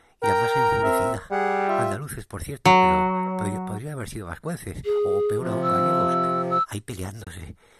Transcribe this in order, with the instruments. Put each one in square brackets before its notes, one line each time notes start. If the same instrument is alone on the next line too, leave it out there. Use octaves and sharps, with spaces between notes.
[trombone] A#4 [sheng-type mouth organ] G5 A#5
[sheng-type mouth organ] C4 E5
[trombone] G3 [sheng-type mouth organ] G#4 F#5
[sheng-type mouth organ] F4 E5
[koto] F#3
[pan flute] G#4
[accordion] C3 F3
[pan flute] E6
E6